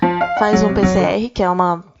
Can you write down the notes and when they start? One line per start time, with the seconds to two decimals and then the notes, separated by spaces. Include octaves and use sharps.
0.02 F3
0.21 F5
0.37 F#5
0.53 F#3
0.69 C3
0.83 F#3
0.99 D3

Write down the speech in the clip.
faz um PCR, que é uma.